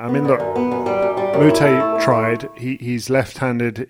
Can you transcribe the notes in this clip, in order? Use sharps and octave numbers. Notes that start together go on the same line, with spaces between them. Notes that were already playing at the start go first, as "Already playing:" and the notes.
B3
D3
F#2
B3
F#2
G3
F#2
G3
F#2
E4
A4
A3
E4
A3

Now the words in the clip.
I mean, look, Moutet tried. He he's left-handed.